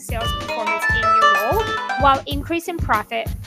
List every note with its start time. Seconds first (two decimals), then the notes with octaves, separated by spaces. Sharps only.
0.21 D5
0.48 D#4
0.67 E4
0.82 A5
1.03 E5
1.22 D5
1.35 G#5
1.59 A4
1.77 B4
1.89 G5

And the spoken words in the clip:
sales performance in your role while increasing profit,